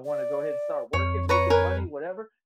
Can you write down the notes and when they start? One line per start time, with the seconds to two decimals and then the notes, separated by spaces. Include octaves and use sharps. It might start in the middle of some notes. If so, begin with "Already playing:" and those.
0.05 D5
0.93 F2 C#5
1.29 B4 C#5 A#5 C#6
1.50 A#4 B4 G#5